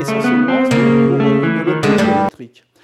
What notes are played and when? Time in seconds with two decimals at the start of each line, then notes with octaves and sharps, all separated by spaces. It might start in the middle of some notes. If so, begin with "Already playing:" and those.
Already playing: C#3
0.08 A3
0.24 B3
0.48 C4
0.71 C#3 A#3
1.20 A3
1.43 E3
1.67 D#3
1.83 D2 D3 G#3
1.98 G2 G3